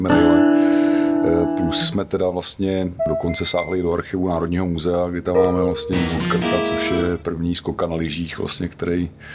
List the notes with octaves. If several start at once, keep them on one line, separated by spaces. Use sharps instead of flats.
E3 D4
E5
C7
F4 A4 A#4
D#3 E3 B3
F3
G#3 A#3 E4 G4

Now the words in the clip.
medaile. Eh, plus jsme teda vlastně dokonce sáhli do archivu Národního muzea, kde tam máme vlastně Burkrta, což je první skoka na lyžích, vlastně, který